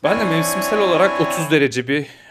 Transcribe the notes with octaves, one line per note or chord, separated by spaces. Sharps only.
C4 D4 E4 C#5 G#5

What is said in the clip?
Ben de mevsimsel olarak 30 derece bir